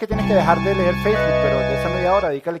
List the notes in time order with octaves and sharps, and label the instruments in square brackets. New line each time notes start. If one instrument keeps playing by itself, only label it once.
[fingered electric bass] C2 G3 [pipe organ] G#5 A5 C#6
[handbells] B4 D#5 E5